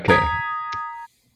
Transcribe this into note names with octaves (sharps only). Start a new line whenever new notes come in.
A#5 D#6 G#6 B6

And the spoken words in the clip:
ke.